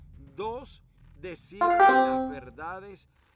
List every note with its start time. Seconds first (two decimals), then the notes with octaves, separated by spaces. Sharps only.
1.61 F4
1.70 F5
1.80 G4
1.89 C4